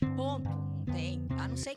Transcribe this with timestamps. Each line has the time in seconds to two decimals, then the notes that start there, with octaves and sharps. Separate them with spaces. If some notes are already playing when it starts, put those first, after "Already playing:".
0.02 G2 D3 C4
0.45 G2 D3
0.87 F2 D3 B3
1.30 E2 C3 C4